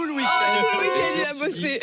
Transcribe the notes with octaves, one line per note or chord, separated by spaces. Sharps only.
F#5 B5
F#4 C5